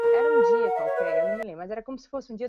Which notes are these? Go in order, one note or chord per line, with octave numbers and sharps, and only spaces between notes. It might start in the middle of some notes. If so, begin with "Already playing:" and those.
Already playing: A#4
F#5
E5
C#5
B4
E5